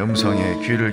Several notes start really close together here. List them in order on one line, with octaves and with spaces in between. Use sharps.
C#5 A3 E4 D#4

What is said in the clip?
음성에 귀를